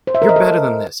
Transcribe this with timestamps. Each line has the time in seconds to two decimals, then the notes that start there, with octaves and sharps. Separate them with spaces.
0.07 C5
0.15 E5
0.22 A#4
0.29 D#5
0.36 A4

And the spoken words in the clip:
You're better than this.